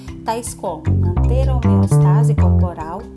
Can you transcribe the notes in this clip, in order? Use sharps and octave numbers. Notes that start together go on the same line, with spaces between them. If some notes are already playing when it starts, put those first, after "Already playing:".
F#1
C2
G2
D3
F2